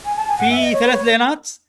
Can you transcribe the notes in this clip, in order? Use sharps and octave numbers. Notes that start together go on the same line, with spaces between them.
G#5
A5
G#5
F#5
E5
D#5
C#5
B4
C#5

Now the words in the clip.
في ثلاث lane ات